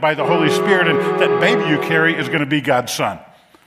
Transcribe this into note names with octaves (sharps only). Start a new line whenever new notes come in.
E3 F#3 G#4